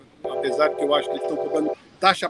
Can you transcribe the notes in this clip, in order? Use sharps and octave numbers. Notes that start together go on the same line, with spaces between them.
F#4 G#4 B4 D5 E5 G5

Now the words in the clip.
apesar que eu acho que eles estão cobrando taxa